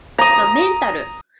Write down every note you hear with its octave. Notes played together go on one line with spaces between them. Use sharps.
A#5 D#6